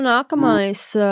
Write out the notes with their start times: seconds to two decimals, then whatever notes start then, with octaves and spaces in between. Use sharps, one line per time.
0.36 C3 D#3 A#3 D#4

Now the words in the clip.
nākamais